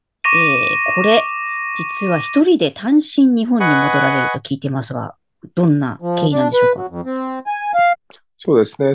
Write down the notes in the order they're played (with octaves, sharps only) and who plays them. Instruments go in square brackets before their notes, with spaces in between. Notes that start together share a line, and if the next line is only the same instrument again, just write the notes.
[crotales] C#6 D6 A#6 D#7
[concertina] B4 D#5 F#5 G#5 B5 C#6
[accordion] F3
D4
B4
F#3
F2
C4
G#5
F5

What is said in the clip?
えー、これ、実は一人で単身日本に戻られると聞いてますが、どんな経緯なんでしょうか？そうですね。